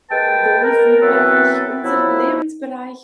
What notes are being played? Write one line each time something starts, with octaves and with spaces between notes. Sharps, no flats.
D#2 G#3 B4 G5 A5
A#4
E3 F#3 B3 C4 A4 B4
F3 F#3 B3 E4